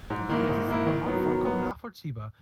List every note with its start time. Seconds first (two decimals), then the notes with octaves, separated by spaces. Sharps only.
0.10 G#2
0.29 D#3 A#3 E4
0.49 G#2
0.67 D#3 A#3 E4
0.87 D#3
1.06 F#3 B3
1.25 D#3
1.45 F#3 B3